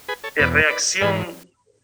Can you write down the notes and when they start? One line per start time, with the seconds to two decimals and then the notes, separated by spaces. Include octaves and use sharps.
0.09 G#4 B4
0.24 A4 C#5
0.39 E2 B2 B4 D5
0.70 B4 D5
1.01 G#2 E3 G#4 B4